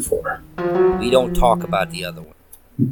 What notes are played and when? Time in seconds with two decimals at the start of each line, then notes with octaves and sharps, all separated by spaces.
0.06 D#3
0.58 F3
0.74 F#3
0.92 F#3
1.09 F3
1.60 E3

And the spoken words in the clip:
for. We don't talk about the other one.